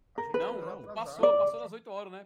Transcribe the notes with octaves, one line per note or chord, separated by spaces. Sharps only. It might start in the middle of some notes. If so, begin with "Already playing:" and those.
A#4
B4
D5